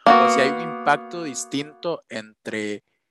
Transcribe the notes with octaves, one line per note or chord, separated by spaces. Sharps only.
A#3 B3 F#4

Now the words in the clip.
o si hay un impacto distinto entre,